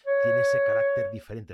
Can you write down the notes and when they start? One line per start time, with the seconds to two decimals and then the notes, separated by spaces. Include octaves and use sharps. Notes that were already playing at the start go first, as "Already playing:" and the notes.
0.06 C#5